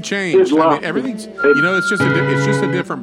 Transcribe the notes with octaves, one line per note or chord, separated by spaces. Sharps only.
F6
C#3 B4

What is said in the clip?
changed. I mean, everything's you know, it's just a di- it's just a different